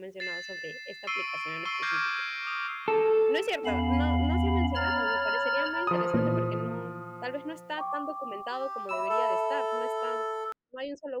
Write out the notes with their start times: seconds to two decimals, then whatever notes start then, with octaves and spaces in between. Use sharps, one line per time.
0.20 A6 C7 E7
1.07 C#6 E6 C7 D7 D#7 G7
1.65 C#6 E6 C7 D7 D#7 G7
1.82 D6 F6 G6 G#6 A#6 C7
2.47 D#6
2.88 A4
3.65 E2 B3 C#4 F5 B5
4.75 C#5 A#5 B5 F6 A6
5.87 F3 D#6
6.14 A#2 E3
7.77 G5 C#6 D6
8.51 G4
8.89 E5 B5 E6 E7
9.10 A4